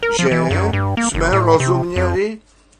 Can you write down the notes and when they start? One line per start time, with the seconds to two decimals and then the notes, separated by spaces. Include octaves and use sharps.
0.03 A#4
0.19 F3
0.31 E3
0.51 F#2
0.73 G2
0.97 A#3
1.14 F#1
1.32 A2
1.60 C3
1.96 F2